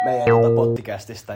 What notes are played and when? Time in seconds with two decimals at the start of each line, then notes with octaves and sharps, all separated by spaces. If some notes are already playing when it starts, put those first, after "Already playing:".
Already playing: F#5
0.27 A#2 A#4